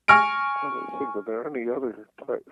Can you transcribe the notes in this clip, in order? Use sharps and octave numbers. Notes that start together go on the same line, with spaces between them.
G#5 C#6 F6 A#6 D7